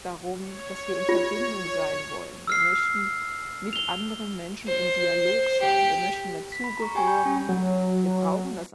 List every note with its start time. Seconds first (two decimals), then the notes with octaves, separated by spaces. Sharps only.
0.40 C#5
1.09 F4
2.47 E6 F6 C7
3.73 F7 G7
4.68 C5
5.61 G4
6.52 B6
6.64 B5
6.80 A#5 C#6
6.95 G4 G5 G#5 C#6
7.07 B5 G6
7.25 C#4
7.49 F#3